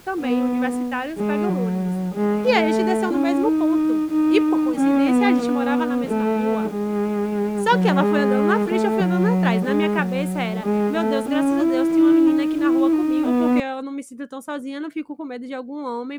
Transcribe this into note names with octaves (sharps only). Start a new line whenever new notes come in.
B3
G#3
F#3
G#3
A3
C#4
D#4
D#4
C#4
B3
B3
A3
G#3
F#3
G#3
A3
F#3
G#3
F#3
G#3
A3
C#4
E4
E4
D#4
E4
D#4
B3